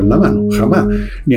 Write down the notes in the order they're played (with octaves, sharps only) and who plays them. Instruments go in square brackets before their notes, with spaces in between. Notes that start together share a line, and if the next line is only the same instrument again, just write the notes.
[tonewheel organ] G#2 G#3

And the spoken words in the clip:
en la mano, jamás. Ni